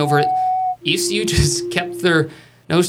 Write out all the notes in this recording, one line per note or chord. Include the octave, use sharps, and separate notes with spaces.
F#5
F4